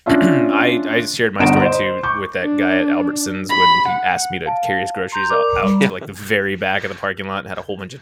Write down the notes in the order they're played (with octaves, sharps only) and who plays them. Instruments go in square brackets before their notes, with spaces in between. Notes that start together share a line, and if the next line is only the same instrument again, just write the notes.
[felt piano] C#4 D4 F4 E5
G1 D3 D#4 D7 E7
C5 D#5
C#6 D6 G6
[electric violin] D4
B5
F#5
[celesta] F5 A5
[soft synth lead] A#5 [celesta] C6 G6
[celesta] A#4 D5 D6
[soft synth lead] G3